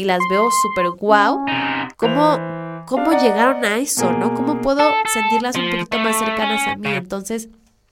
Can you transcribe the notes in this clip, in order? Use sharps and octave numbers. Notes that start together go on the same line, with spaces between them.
C6
C#4
C3 D#4
E3 C5 F7
D4 F5
D5 D#5 F#5 A#5
B2 A#3 G#4
A4
A4
F3
A3
C#4
C#3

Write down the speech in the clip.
y las veo súper guau. ¿Cómo, ¿Cómo llegaron a eso, no? ¿Cómo puedo sentirlas un poquito más cercanas a mí? Entonces,